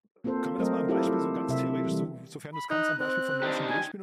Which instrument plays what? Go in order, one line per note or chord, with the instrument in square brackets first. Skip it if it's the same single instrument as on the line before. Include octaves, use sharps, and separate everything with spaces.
[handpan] A#3 C4 F4 A4 C5
F#3 A3 C4 A#4 C5 D#5
C4 E4 F4 G4 A4 A#4
E4 A4
C3 E5
E3 G3
[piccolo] B5
[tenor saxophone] D#4 [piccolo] F#6
[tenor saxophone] C4 [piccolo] F#6
[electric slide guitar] D4 D#4 G4
[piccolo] G#5